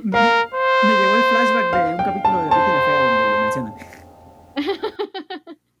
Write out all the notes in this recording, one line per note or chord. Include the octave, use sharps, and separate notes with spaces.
A#4 F5
C5
F5
G5
A5
C5 A5